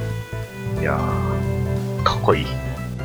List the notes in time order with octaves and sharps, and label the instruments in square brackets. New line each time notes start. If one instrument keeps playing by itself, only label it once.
[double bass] B2 G3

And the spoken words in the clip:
いやー、かっこいい。